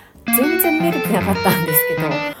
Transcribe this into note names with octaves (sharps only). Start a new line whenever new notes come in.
A#3
F#4
G5
F3
A4
F3
F#2
A#4
B4
D#3
D4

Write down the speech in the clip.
全然見る気なかったんですけど